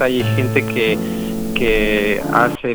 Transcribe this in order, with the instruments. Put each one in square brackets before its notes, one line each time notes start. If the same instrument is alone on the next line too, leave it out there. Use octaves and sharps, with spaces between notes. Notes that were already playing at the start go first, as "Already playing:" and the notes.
Already playing: [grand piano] C#2 C3 E3
[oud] A2
[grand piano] F2 C#3 F#3 B3
D3 F3 G#3 C#4